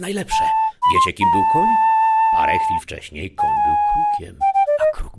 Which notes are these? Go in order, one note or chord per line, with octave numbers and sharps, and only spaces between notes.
A5
B5
C6
A#5
A5
G#5
A5
G#5
G5
G5
D5
D#5